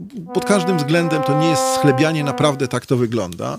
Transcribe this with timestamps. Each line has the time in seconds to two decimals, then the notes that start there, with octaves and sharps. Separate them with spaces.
0.29 B3
0.92 C4
2.19 B3